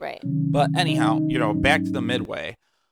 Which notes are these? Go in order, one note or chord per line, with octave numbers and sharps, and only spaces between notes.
C3 D#3 F#3 C#4
D#4
G#2 F#3 C#4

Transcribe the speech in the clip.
Right. But anyhow, you know, back to the midway.